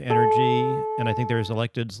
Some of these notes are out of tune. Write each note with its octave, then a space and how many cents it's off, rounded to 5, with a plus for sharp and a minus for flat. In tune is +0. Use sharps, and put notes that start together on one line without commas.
A4 -20